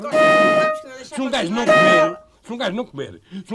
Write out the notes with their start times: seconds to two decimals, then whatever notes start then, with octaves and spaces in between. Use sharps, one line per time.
0.15 D#5
1.68 D#5